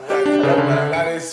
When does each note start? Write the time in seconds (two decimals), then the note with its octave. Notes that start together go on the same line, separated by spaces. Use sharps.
0.10 G4
0.26 D4
0.43 C#3
0.58 D3
0.93 C#7